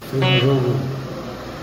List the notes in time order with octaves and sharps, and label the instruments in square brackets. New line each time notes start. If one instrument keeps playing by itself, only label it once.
[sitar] F#3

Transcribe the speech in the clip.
Fez um jogo